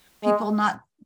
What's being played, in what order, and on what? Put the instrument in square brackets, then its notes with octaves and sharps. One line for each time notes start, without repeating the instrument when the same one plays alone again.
[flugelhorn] G#3